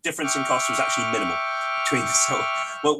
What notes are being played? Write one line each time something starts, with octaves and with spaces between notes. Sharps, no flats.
E5 G5 C#6 D6 F6